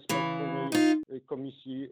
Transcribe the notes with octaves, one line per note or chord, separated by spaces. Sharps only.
C#3 E3
D#4 F4